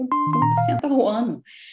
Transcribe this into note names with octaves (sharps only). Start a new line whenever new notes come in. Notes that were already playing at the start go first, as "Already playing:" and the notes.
D4 C6
D#3
C6
A#2 A#5
A#2 F5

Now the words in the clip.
1% ao ano.